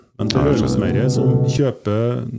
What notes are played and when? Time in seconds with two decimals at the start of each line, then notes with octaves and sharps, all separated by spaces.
0.20 A2 G3 D4
0.31 D4
0.42 C#4
0.52 A2 G3 B3
0.59 C#4
0.66 B3
0.83 C#2 B2 G3
1.15 C#2 B2 G3 A4
1.32 A4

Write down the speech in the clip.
Men for Ja. Rørosmeieriet, som kjøper